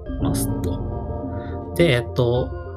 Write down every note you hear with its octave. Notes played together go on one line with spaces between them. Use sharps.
E1 A1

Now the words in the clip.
ますと。で、えっと、